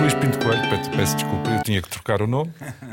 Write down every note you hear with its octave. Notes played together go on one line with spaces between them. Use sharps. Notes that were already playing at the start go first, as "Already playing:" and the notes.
Already playing: C#3 G3 B3 E5 F#5
G5
A5
G5
D3 A3
F#5